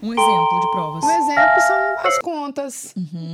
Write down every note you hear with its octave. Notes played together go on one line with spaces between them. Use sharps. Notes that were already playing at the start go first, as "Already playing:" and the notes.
A4 G5 A#5 C6 D7 G7
A5
E5 F5 G#5 F6 A#6
C5 C#5 E6 C7 C#7 F#7